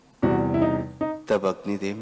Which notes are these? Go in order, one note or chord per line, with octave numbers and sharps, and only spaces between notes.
E2 C3 E3 G3 F#4
E4
D#4
D#4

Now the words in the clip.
तब अग्निदेव